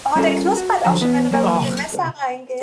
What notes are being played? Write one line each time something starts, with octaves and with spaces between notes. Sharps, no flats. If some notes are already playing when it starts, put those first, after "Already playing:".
G3 C#4 F4 A4 A#4
F#4
D3 F3 F#3 C5 A#5
E2 B3 B4
F#3 A#3 A#4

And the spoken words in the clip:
Oh, der knuspert auch schon, wenn du da so mit Ach, dem Messer reingehst.